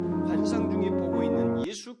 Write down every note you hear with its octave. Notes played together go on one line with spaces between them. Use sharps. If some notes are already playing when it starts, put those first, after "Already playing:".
Already playing: F#2 F3 G#3
D#4
G#3
F#2
F#3
C#4
A#3
A#2